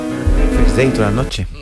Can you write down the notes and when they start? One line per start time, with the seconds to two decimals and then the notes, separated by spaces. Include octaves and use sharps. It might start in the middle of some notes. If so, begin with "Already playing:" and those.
Already playing: D#3 B3 D#4
0.11 F#2
0.37 D#3 A3 C4
0.52 B3
0.64 F#2 B3
0.78 A3 C4
0.91 E3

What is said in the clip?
Yo la veo en el First Day toda la noche.